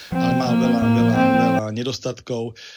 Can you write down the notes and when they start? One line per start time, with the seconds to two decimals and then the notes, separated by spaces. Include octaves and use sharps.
0.12 F3 C4
0.29 C3
0.46 F3 A#3
0.64 C4
0.82 A2 A#3
0.99 F3
1.16 A#3 C4
1.34 F3